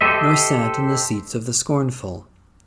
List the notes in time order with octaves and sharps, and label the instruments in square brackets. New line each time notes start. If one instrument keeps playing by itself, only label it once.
[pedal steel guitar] G4 A4 C5 D#5 E5